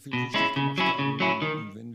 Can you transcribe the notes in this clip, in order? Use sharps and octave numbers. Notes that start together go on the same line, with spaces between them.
B2
G#3 C#4 E4
C#3
F#3 C#4 E4
C#3
F#3 C#4 E4
D#3